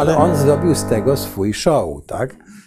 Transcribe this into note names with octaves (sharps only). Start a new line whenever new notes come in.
G1 D4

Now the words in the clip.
ale on zrobił z tego swój show, tak?